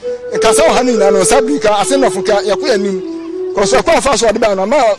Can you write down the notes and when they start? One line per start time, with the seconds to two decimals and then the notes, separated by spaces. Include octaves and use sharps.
0.03 B4
0.33 A4
0.62 B4
0.84 B4
0.92 A4
1.22 A4
1.82 F#4
2.90 F#4
3.01 E4
3.30 F#4
3.55 A4
3.60 G4